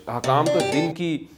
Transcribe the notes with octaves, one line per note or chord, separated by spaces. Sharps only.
C3
D4
G4
A4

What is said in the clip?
حکام تو دن کی